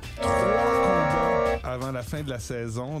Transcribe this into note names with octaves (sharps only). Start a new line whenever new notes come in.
A#3 C4 A#4 C#5 D5 E5